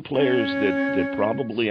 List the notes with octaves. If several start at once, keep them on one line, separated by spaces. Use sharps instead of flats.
C#4 C#5